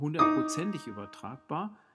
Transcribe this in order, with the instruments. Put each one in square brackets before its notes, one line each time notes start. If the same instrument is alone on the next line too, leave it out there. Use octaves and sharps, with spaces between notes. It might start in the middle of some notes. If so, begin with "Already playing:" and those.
[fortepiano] D#4 D6 D#6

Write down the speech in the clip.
hundertprozentig übertragbar,